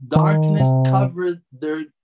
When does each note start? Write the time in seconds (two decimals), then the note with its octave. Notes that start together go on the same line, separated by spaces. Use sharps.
0.15 D#3
0.60 C3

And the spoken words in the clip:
darkness covered their